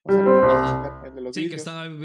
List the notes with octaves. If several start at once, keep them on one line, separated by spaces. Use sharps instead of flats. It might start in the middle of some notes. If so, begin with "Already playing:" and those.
G3
C4
C2